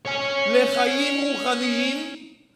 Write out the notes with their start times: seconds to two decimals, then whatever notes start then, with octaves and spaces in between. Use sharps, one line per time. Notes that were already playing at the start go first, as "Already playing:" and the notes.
0.06 C#5 G#5